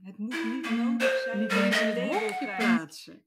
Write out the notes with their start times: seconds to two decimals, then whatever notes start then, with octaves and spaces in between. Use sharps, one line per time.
0.32 E4
0.64 A#3
1.00 C5
1.49 G3
1.72 D#5
2.12 F#5
2.60 A#3